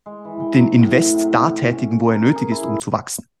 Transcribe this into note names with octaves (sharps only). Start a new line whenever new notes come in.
G#3
E3
G5
F#3
A2
C3
C#4
A#5
A#4
G#4
E4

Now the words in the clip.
den Invest da tätigen, wo er nötig ist, um zu wachsen.